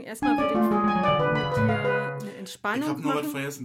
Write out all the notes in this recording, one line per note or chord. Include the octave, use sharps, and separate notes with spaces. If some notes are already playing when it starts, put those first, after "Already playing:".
D4 G#5
C#4 D5
A3 F4
G#3 G#4
G#3 G#5
F#3
D3 D5
D3 B4
D3 B5
C#3
A2 B4
C#3 F5
B4